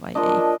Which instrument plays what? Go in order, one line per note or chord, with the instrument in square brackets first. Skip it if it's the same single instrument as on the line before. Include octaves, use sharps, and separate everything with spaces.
[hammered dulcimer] F3 A#3 D4 D#5